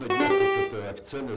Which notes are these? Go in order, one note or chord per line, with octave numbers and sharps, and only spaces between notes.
F#4
D4
G4
G4